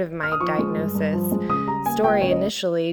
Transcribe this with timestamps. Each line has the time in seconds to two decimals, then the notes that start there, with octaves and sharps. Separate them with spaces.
0.23 F6
0.32 D#6
0.40 F3 C#6
0.59 G#3
0.77 G2
0.95 G2
1.13 F3
1.32 G#3
1.49 C#3 D#6
1.67 G3 A#5
1.86 A#3 G#5
2.03 C#2 G5
2.21 C#3 C#5
2.31 D#5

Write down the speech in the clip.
of my diagnosis story initially,